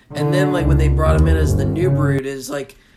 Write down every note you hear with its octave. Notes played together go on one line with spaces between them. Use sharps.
D3
C#2
D#2
G1
C#3